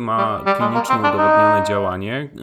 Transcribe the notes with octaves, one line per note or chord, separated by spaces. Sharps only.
G3
G3
G#3
A#3
C4
D4
D#4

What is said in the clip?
ma klinicznie udowodnione działanie,